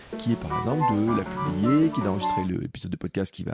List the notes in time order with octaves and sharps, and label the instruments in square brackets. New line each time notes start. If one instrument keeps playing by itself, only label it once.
[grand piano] A3
F#3
[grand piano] F#4 [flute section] B5 D6
[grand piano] B3
[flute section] A5 C6
[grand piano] G3
[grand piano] D2 [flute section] B5 D6
[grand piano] F#3
[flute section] B5 D6
[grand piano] D3
[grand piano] D4 [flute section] C6 E6
[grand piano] A3
[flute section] B5 D6
[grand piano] F#3
[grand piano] D4 [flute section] A5 C6